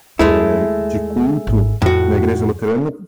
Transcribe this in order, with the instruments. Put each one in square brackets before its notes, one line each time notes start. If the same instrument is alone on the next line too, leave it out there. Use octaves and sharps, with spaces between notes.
[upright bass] D#2 [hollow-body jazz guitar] G#3 A3 E4
[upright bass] G#1
[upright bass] F2 F3 [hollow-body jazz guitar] A2 F#4